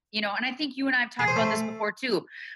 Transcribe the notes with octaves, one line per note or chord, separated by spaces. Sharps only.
G#4
C5
A3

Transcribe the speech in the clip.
you know, and I think you and I have talked about this before too.